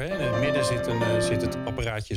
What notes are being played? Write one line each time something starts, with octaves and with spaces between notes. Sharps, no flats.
F3 D5
C5
C3 D5
D5
C3 C5
D5
F3
A#4
F3 D5
C3
C3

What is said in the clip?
Hè? In het midden zit, een, eh, zit het apparaatje